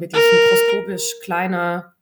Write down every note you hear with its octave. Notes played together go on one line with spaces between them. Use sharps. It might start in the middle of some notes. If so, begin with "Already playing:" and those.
A#4